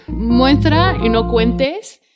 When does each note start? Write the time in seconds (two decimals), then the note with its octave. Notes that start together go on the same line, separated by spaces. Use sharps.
0.08 A#1 D#4
0.30 A#1 F4
0.51 G#2
0.72 A#1 B4
0.87 G#4
0.94 A#1
1.01 F4
1.15 A#1
1.36 F3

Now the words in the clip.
Muestra y no cuentes.